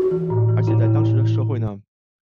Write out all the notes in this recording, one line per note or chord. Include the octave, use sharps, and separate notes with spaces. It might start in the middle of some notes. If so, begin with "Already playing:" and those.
Already playing: F#4
E3
A2
E3
A2 E4
E3
A2